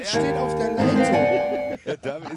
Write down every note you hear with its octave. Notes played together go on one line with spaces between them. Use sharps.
D#2 A#3
E2 D#3 F#3 A3 C4
C4 B4 F5 G5
D5 F#5 G#5